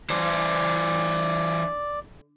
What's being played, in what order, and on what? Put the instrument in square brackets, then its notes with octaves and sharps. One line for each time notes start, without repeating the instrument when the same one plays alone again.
[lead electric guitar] E3 C5 [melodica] D5